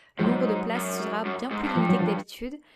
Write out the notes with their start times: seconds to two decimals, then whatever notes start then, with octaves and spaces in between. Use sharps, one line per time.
0.19 A2 F3
0.24 G#2 F#3
0.75 F#2
1.25 F#2
1.51 G#2
1.63 G2
1.75 F3
1.89 F#3
2.01 F3